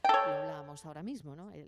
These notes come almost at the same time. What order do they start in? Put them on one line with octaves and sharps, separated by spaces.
G5 A4 C#5